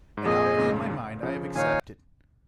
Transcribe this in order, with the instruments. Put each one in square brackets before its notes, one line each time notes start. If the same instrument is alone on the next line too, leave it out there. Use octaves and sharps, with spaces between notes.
[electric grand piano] G#2
[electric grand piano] F2 A#2 [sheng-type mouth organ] G#4 D#5 G#5
[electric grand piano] G#2 C#3
C#3 F3
[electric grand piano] A#2 D#3 [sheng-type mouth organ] D#4 C#5 F5 G#5